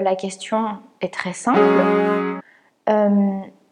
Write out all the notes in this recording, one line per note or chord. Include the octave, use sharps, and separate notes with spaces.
F#3 G#3 C#4 G#4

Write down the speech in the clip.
la question est très simple. Euh,